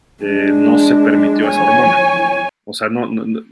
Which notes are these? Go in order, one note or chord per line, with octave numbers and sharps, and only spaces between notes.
G#3 D4
C#5 G#5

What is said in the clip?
no se permitió esa hormona. O sea, no, no,